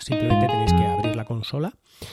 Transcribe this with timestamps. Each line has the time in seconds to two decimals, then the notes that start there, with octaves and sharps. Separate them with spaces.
0.12 D#4
0.30 G#2 F4
0.49 G#4
0.67 F2 G#4
1.04 D#4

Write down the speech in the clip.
Simplemente tenéis que abrir la consola